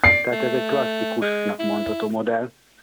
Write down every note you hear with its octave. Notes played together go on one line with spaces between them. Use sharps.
D5 C7
A3
G#3
E4